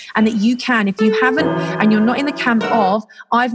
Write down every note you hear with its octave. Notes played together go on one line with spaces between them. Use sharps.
F#7
A4
F#2 E3
G1 A#4 F#5 E6